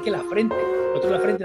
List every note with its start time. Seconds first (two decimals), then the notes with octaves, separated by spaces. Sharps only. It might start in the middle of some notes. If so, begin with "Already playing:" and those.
Already playing: F4 G#4
0.51 F#4 C5
0.77 A#4
1.03 F#4 C5
1.09 A#4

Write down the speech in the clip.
que la frente. Nosotros la frente